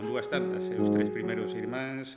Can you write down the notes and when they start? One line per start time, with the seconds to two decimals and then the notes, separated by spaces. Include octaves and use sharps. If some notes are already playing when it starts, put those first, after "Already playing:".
Already playing: G#4
0.33 F#3
0.78 G#2 G#4
1.23 F#3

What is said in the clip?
en dúas tandas, eh, os tres primeiros irmáns,